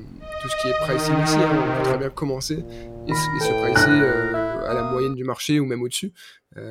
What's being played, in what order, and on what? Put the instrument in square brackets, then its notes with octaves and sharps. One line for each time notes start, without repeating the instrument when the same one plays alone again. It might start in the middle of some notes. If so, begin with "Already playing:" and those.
[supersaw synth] D#5
D#3
C3
[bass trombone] A#2
[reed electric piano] D#3 B5 [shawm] A#4
[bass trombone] A2 [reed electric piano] A4 B4 [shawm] G5
[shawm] A#4 [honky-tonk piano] F#6
[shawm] E4 [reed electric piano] E5
[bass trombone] A#3 [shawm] D#6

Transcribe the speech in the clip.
tout ce qui est pricing aussi, hein, on peut très bien commencer et, se pricer à la moyenne du marché ou même au-dessus.